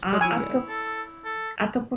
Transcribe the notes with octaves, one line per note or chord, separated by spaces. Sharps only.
E4 C#5 G#5
A4
A4